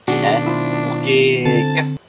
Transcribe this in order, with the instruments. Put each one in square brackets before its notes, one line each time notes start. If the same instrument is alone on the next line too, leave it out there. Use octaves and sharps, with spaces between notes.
[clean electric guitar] B2 D#3 [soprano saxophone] D4 [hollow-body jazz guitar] F#4 G#4
[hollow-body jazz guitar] E4 F4 C5
[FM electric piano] D3 C4 A4 [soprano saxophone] A5